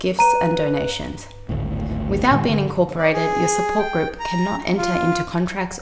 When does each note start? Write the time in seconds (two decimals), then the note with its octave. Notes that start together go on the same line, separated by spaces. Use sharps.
0.19 B4 A#5 D#7
1.49 G#1 D2 A2
2.31 A#2 D#3 G#3
2.49 D3
2.98 D5
3.14 G#4
3.79 G5
4.20 A#5
4.78 F4